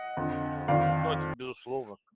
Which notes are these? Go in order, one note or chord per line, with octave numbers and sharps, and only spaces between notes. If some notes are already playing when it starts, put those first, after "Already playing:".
Already playing: D#5 F#5
F2 D3
F2 D#3 D5 F5